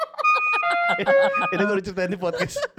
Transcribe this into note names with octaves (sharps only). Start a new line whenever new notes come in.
D#6
F5
C#5
D#6
G#3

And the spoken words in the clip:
Ini gue udah ceritain di podcast.